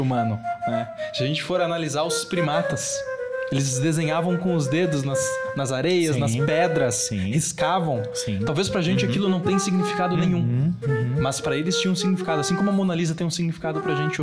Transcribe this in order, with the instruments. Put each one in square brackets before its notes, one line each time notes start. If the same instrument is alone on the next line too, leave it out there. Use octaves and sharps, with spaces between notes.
[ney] F#5
F5
F5
F5
E5
D#5
D5
C5
B4
A#4
C5
D5
C#5
C#5
C5
B4
C5
B4
B4
C5
B4
A#4
B4
C5
C#5
C5
A#4
B4
C5
B4
B4
B4
A#4
C5
B4
F#4
G#4
G4
G4
G#4
A#4
A4
A#4
A#4
A4
A#4
G#4
F#4
G4
F#4
G4
F#4